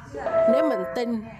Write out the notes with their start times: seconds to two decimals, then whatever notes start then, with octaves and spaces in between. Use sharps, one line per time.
0.14 A4
0.26 E5
0.38 E5
0.50 C5